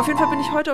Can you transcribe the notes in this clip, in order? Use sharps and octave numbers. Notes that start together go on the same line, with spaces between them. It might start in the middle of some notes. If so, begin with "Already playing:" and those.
Already playing: A#2 F#3 B3 A#5 C6 C#6
A5 B5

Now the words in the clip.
auf jeden Fall bin ich heute